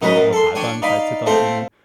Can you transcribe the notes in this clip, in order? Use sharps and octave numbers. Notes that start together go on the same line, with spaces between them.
F#2 D#4 F#4 D#5 A#5 B5
F#2
A4 C6
D4 C#5 G5 G#5
D#4 D5 F5 B5
A3 C4 A4 C5 F5